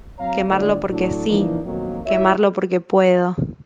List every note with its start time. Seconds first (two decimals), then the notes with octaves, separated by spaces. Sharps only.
0.19 F#3 C4 C#5 F5 A#5
0.48 G1 A2 D5
0.88 A2 F#3 D4
1.28 E3 F3 A#3 D4 D#4
1.64 F2 B2 D#3 F#3 A#3
2.05 E4 F#4 C#5 E5